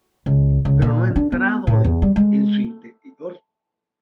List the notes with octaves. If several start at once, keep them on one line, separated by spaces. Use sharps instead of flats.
C#2
C#2
A#2
D4
B3
A2
E2
G3
G#3